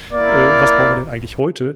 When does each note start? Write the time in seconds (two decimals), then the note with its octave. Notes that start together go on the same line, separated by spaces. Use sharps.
0.12 A#3 E4 A#4 D5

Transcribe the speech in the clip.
Äh, was bauen wir denn eigentlich heute?